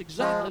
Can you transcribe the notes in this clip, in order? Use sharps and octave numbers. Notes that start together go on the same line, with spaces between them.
F3 G#3